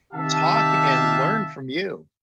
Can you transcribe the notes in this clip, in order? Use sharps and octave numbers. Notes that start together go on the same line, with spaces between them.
C3 D#3 G4 E5 F5 A5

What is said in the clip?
talk and learn from you